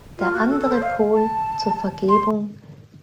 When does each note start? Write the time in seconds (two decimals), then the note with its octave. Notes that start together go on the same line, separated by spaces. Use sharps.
0.18 F4
0.33 F#4
0.49 A4
0.61 A4
0.71 C5
0.82 F5
1.13 A5
2.09 C6